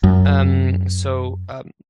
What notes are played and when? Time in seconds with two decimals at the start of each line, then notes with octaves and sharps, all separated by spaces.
0.03 F#2